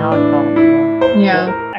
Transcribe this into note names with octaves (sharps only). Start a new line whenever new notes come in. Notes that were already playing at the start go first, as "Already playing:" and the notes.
Already playing: A2 E3
D4
E4
C5
A#4